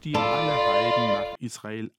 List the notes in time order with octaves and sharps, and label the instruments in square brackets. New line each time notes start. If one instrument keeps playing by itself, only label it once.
[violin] F4 [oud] A4 [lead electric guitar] D5 [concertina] B5 C6